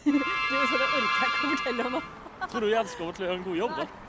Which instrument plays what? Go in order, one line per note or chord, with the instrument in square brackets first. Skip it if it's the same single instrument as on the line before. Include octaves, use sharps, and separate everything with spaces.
[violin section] C6 D6 E6 F6 G#6 C7